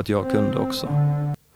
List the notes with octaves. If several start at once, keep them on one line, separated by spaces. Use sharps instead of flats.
C4
D3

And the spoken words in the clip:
att jag kunde också.